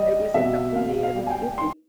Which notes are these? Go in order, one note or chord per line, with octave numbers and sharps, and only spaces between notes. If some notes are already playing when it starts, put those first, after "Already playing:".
Already playing: G3 D#5
B2 E5
B2 F5
F5
G3
G#5
G5
C6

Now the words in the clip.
Eu comecei a ficar com medo, enfim.